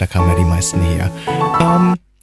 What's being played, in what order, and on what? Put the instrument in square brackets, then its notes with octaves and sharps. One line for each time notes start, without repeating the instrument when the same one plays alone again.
[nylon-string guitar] E3 C#4 A4 [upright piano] A5 C#6
[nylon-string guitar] E3 C#4 A4
[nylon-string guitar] C#3 E3 B3 A4 [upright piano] F#5 B5
[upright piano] A5 C#6
B5 E6
A5 C#6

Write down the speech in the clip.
Da kamen ja die meisten her. Ähm,